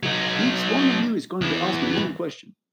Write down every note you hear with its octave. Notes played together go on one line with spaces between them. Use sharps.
F#3 D#4
E2 E3